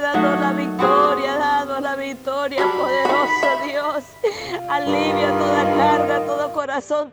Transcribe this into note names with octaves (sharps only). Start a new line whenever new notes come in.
D#3 F#3 A3 F#4
B3 C4 F#4 G#4
F#3 G3 D4 B5
D#3 F#4
E5
F4
G2 D#3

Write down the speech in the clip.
dando la victoria, dando la victoria, poderoso Dios. Alivia toda carga, todo corazón